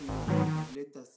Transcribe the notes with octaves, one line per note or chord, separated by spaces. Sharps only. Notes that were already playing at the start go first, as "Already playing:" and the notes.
G#1
G#2 D#3 F#3 B3
D#3